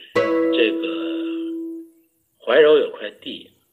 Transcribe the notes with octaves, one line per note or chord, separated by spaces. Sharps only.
E4 B4 C#5